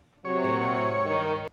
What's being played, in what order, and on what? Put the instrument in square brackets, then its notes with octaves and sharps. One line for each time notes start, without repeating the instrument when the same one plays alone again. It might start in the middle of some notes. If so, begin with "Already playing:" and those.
[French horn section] C3 F#3 [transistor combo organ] C#5
[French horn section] D#3